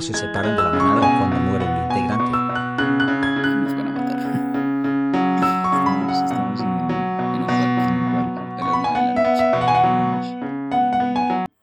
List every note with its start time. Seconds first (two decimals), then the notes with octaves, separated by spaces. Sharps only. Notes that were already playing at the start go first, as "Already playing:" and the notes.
Already playing: E3
0.14 G#3 G#6
0.36 G#6
0.43 G#3
0.58 E6
0.73 C#3
0.80 C#6
1.02 B2 G#5
1.32 B2
1.60 B3 F#5
1.90 B2 G#5
2.12 C#6
2.19 B2
2.33 E6
2.49 B2
2.55 F#6
2.78 C#3 F#6
3.00 F#6
3.08 C#3
3.23 G#6
3.36 C#3
3.44 F#6
3.66 C#3
3.96 B3
4.25 C#3
4.54 C#3
4.84 C#3
5.13 F#3
5.42 F#3 E6
5.64 C#6
5.72 C#3
5.86 B5
6.01 F#3
6.09 F#5
6.31 B2 F#5
6.59 F#3
6.89 F#3
7.19 B2
7.48 B2
7.77 F#3
8.07 B3
8.37 B2
8.62 B3 C#6
8.73 B5
8.84 G#5
8.95 B3 F#5
9.16 E5
9.25 B3
9.39 E5
9.53 B2
9.61 F#5
9.68 G#5
9.75 F#5
9.83 F#3
10.12 B3
10.42 C#3
10.71 B3 F#5
10.93 F#5
11.00 B3
11.16 G#5
11.30 F#3